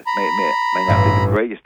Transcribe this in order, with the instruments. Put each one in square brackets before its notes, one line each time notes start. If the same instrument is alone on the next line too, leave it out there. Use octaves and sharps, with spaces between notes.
[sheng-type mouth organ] A#5 B5
[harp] A1 G2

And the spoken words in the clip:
may, may may not be the greatest